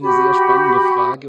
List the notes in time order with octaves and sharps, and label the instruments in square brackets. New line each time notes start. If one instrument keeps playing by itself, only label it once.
[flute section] F#4 G4 B5